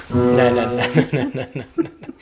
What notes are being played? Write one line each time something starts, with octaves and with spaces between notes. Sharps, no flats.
B2 B3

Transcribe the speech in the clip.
Ne, ne, ne, ne, ne, ne, ne, ne.